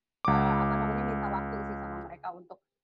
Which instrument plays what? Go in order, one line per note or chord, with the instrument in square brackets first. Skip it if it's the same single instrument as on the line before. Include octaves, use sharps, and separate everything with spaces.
[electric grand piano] C#2 D6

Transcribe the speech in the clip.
ke apa namanya minta waktu sih sama mereka untuk